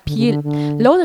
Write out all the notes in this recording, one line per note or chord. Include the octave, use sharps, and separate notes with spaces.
D3
C#3
D3
D3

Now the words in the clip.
Puis l'autre